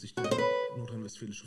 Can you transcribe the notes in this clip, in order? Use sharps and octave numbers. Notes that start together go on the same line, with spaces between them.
F#4
D#5
C5
B4